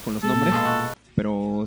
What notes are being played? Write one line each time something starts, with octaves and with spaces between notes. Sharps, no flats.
G#3 A4
A#2
B2 G#3 F4
F#4